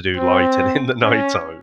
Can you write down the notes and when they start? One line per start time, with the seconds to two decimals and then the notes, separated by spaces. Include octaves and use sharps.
0.17 C4
1.03 C#4